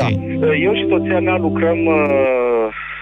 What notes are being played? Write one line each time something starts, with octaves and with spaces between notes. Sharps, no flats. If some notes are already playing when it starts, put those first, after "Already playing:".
Already playing: G1 G2 E3 C4
G2 G3 E4